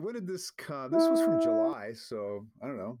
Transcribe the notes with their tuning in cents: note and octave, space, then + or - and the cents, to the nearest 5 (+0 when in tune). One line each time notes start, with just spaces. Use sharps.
E4 -10